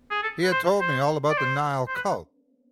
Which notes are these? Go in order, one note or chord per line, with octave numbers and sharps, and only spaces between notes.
G#4
A4
B4
C5
C5
D5
C5
C5
B4